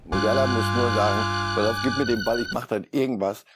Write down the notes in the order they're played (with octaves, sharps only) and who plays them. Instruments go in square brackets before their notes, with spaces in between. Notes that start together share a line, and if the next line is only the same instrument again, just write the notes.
[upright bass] G2 [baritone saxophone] F4 [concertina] G#5 D6 [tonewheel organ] F#6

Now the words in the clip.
Musiala muss nur sagen, pass auf, gib mir den Ball, ich mache dann irgendwas.